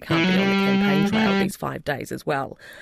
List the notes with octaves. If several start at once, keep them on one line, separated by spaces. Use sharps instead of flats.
E3
F#3
G3
A3
G3